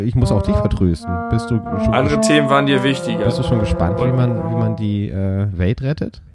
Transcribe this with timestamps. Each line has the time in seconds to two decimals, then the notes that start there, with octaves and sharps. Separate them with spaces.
0.18 G3
0.43 G#3
0.94 A#3
1.65 A#3
1.71 A3
1.90 G#3
2.10 A3
2.28 A3
2.48 G#3
2.67 G3
2.86 F3
3.04 E3
3.15 F3
3.24 E3
3.33 F3
3.42 E3
3.51 F3
3.61 E3
3.69 F3
3.78 E3
3.88 F3
3.98 E3
4.07 F3
4.16 E3
4.24 F3
4.34 E3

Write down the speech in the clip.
ich muss auch dich vertrösten. Bist du schon, Andere Themen waren dir wichtiger. bist du schon gespannt, wie Und- man, wie man die äh, Welt rettet?